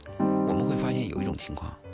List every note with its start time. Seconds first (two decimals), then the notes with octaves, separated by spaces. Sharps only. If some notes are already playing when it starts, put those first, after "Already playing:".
0.19 D#3 G3 C4 D#4
1.16 G3 C4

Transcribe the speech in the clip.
我们会发现有一种情况，